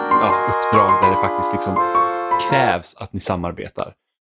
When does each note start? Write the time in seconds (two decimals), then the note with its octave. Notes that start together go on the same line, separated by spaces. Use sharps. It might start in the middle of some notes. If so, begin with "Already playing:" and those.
Already playing: D4 F#4 A#4 D5 G5
0.11 C6
0.30 F#4 A#4 D#5 G#5 C6
0.75 C#6
0.89 C6
1.02 D4 F4 G#4 B5
1.76 F4 A4 C5 C6
1.95 C#6
2.31 B5
2.49 F4 A#4 C#5 F5 A#5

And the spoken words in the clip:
ja, uppdrag där det faktiskt liksom krävs att ni samarbetar.